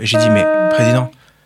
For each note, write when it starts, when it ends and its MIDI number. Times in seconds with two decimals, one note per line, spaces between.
0.14 1.04 63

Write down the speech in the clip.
Et j'ai dit Mais président,